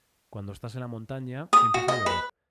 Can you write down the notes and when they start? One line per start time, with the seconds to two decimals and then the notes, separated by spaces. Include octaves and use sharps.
1.53 D#6
1.74 F#4
1.88 D#5
2.06 B4